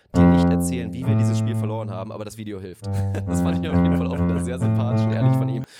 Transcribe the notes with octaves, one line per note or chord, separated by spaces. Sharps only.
F2
A2
G2
F2
F2
F2
A2
A2
C3